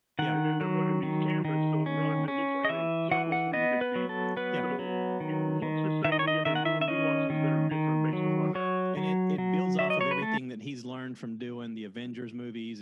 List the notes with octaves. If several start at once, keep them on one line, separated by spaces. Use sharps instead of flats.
D#3 F#5
F#3
D#3
D#3
C#4
C#4
D#5
E3 E5
E3 F#5
F#5
B3 D#5
B4
F#3
A4
B3 B4
F#3
D#3
D#3
D#3 E5
D#5
C#5
D#5
D#3 E5
F#5
E5
E5
C#4 D#5
D#3
D#3
F#3
F#3 C#5
F#3
F#3
F#3 E5
D#5
C#5
B4
A3 A4